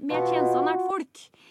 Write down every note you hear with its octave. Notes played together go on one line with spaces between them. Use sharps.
B2 F4 F#4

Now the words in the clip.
mer tjenester nært folk.